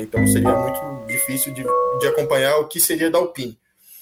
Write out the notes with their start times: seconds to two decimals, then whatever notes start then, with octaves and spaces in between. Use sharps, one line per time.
0.16 G#1 B6
0.45 C#5 D#5 G5 A5 D#6
1.09 C7
1.65 B4 C#6
2.02 A#4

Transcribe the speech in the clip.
Então seria muito difícil de, de acompanhar o que seria da Alpine.